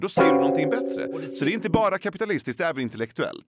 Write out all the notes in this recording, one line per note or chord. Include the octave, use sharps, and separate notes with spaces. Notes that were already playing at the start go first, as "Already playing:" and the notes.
C#4 F#4 G4 B4 C5 F5